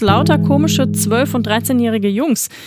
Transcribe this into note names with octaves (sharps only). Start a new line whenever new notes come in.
G#2 E3 G#3